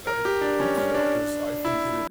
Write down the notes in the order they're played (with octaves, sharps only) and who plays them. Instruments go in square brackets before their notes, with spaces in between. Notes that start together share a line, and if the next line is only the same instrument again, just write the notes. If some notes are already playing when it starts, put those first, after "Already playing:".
[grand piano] A#4
G4
D4
C#4
C#4
D4
E4